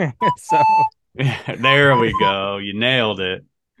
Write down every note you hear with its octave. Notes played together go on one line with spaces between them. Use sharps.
B5
A5
C6
B5
C6
B5